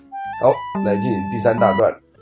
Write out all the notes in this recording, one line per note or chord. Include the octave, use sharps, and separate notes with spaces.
G5
A5
A5
B5
G3 A5
G3 B5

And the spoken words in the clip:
好，来进行第三大段，